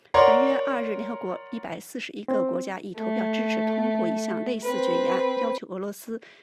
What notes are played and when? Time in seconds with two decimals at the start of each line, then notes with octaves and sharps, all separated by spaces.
0.14 A#4 C#5 D5 F#5 A#5 C6
2.28 C4
2.97 A3
4.62 C4 B4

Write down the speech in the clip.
本月二日，联合国一百四十一个国家已投票支持通过一项类似决议案，要求俄罗斯